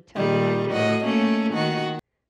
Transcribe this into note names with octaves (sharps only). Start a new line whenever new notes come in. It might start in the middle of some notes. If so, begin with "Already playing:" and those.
A#2 D#3 G3
A2 F#4 D#5
A3 A#3 C#4
D#3 F#4